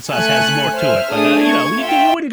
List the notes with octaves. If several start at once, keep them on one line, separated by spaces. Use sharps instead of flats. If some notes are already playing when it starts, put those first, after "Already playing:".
A3 G#5 F#6 C#7
C5 E5 F6
A3 D4 G#4 D#6
C#6 G#6
F4 E5 G5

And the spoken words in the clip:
sauce has more to it, but uh, you know, you could you wouldn't